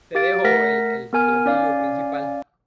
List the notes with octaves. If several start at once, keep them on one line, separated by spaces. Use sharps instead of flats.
G4 F5 A6 D7
A3 A#4 F#5 A#6 B6
B3 A#4 G#5 F6
C#4 D5 F5 G#5